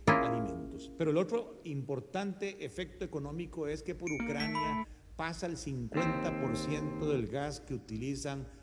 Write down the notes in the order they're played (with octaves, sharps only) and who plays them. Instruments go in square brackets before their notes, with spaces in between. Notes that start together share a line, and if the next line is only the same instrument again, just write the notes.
[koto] A#3 C#4 E4 F4 G#4 A#4
[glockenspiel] C#7 D7
[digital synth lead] A#3
[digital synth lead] A3 [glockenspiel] B6
[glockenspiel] B5
[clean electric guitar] D#2 C4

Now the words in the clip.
alimentos. Pero el otro importante efecto económico es que por Ucrania pasa el 50% del gas que utilizan